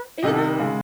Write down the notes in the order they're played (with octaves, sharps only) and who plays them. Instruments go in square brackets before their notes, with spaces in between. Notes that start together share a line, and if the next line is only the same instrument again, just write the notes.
[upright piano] C2 C3 D#3 D#5
C#3 G#3